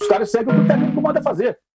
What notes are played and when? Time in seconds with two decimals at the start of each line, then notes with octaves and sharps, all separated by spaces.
0.01 G#4
0.49 D#3 F3 G#3
0.74 B3 D4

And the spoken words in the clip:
Os caras seguem o que o técnico manda fazer.